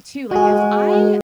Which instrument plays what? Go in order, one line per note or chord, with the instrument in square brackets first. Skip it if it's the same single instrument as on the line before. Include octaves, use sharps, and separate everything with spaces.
[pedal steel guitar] G#3 [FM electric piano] F#4 G#4